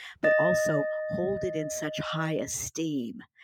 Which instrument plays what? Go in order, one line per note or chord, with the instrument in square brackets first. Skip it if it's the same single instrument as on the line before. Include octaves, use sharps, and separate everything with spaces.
[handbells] D#5 A6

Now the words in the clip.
but also hold it in such high esteem